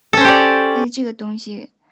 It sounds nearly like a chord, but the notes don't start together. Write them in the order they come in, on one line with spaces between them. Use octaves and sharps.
A4 C#4 C5 G4 D5